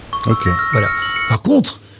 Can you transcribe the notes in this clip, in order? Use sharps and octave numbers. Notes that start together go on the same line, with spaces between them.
C#6
E6
A#6
F6
C#7
F6
F#7
C#7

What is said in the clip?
Ok. Voilà. Par contre,